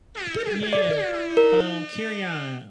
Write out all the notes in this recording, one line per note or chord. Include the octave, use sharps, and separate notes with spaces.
D5
A#4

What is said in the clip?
Yeah. Um, Kerrion.